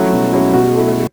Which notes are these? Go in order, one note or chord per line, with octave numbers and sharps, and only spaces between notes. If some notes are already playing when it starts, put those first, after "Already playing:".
Already playing: F#3 A3 C#4 E4 F#4
B2
F#3 A3 C#4 E4
B2 F#4
A3 E4